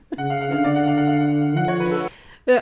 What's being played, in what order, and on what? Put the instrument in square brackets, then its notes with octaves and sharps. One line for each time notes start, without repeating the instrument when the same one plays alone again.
[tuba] C#3 [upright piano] F#5
[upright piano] F5
F5
[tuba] D3 [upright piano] F5
[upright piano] D5
F#5
F5
F#5
F5
[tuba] F3 [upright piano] F#5
[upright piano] C#5
B4
A4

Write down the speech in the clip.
ja. Ja.